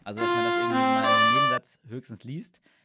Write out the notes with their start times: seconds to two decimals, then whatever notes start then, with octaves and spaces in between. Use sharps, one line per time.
0.19 F4
0.72 C4
1.06 D5